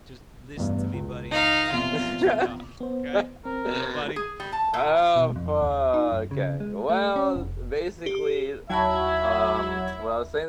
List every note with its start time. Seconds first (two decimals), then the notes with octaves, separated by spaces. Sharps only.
0.57 A1 E2 G2
0.93 C#2
1.31 D#4 F5
1.72 A#1 E2 C3 F4
2.81 B3 C5
3.45 C4 A#4
4.16 G#4
4.40 G3
4.52 A5
4.74 A#2
5.16 B2
5.36 F2
5.61 D#2
5.94 D#4
6.12 F#2
6.31 C#3
6.60 G#3
6.90 A3
7.16 C#4
7.36 F1
8.06 G4
8.70 D#2 F#3 E4 E5 A5 B5 G#6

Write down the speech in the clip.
Just listen to me, buddy, and just tell me what you got. Okay, buddy. Oh, fuck. okay. Well, basically, um, well, I was saying